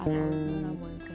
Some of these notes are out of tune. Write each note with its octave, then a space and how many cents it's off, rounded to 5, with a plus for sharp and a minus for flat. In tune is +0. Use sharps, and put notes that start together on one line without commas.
D#3 -10